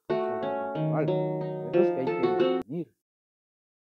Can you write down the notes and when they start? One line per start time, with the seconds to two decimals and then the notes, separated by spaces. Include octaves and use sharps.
0.10 A3 F#4
0.43 C#4
0.75 D#3
1.08 F#3
1.41 D#4
1.73 F3
2.07 F3 A4
2.23 F#4
2.40 C4 F#4